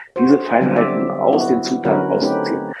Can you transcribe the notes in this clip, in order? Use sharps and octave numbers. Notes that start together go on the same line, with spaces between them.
F#4 C5
D3 F#3 G3 B3 C4
C5 D5 E5
B3 E4 F#4
D3 F#3 C#4 F#4 A#4 B4
A3 C4 C#4 D#4 G4 B4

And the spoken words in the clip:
diese Feinheiten aus den Zutaten rauszuziehen,